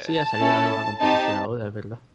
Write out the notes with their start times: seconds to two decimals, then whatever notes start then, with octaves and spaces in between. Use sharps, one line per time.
0.10 A5
0.39 C#4 E4 A4
0.99 C4 D#4 G4 A5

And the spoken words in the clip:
Sí, ha salido una nueva competición ahora, es verdad.